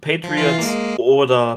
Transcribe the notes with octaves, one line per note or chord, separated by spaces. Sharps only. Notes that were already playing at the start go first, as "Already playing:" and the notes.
F3
E3 F4 F5
G#3 A#3